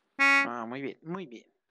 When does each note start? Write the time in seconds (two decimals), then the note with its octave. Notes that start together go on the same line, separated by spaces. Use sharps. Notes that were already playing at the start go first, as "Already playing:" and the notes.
0.20 C#4